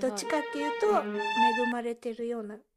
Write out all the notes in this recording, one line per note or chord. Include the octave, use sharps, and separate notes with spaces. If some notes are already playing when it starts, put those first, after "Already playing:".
A#4
A#4
G#3
A5